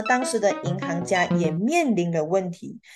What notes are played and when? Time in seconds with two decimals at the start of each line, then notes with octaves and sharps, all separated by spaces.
0.06 E6
0.22 E4
0.50 D#4
0.65 C#3
0.82 C#4
1.01 B2
1.15 B5
1.30 F3
1.44 D#3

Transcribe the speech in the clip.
当时的银行家也面临了问题。